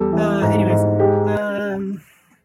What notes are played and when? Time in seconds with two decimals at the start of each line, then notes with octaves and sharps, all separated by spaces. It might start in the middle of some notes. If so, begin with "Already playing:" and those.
Already playing: E2 G3 A4
0.12 E3
0.42 G#2
0.70 G#2
0.99 G#3 G4